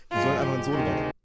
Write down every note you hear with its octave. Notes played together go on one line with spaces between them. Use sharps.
G2 F3 G#3 F4
G4
D2 C3 D#3 G#3